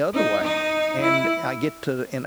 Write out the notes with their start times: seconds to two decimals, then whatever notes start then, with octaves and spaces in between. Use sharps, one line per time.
0.14 D#4
0.43 D#4
1.01 E4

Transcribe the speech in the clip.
other way and i get to and,